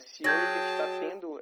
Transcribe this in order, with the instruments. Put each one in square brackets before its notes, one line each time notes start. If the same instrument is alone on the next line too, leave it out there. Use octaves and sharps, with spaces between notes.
[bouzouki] F#3 [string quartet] G#4 G5 A5 [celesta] G6 G#6 A#6